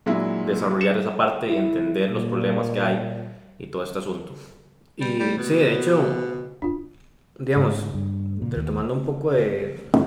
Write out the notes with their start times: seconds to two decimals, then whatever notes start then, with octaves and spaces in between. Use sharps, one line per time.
0.06 A#2 F#3 G#3 D4 E4
0.81 C#7 E7
1.49 E4
2.10 A#2
5.01 G3
5.19 G3
5.38 B2
6.62 D4 F4
7.56 G#2
7.94 G2
8.42 A#2
8.56 D#2